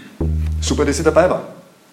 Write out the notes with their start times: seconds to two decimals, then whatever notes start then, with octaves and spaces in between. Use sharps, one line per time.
0.21 D#2